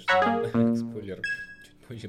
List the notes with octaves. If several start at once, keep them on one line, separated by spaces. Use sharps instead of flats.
C#5 F#5 A#5 B5 C#6 E6
A#3 G#4
A#2
G#6 E7